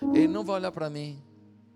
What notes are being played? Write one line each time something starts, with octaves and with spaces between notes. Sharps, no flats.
C#4
D#4
E4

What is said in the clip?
Ele não vai olhar para mim.